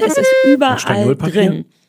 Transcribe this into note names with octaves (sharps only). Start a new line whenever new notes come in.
A4
D#4
C#5
C5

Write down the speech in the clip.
Es ist überall drin.